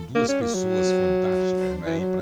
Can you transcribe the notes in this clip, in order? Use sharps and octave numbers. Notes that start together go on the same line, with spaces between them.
A#3
C#4
A#3
F#3
E3
F#3